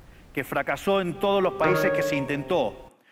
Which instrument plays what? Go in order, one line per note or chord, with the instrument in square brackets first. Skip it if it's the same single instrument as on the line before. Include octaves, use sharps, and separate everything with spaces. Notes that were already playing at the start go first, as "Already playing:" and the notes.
[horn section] G#2 C3 G4
[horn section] D3 C#5 [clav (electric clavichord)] D#3
[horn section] C3 A#5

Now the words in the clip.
que fracasó en todos los países que se intentó.